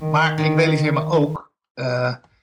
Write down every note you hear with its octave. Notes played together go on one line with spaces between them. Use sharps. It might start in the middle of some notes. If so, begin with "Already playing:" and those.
Already playing: D#3
D#3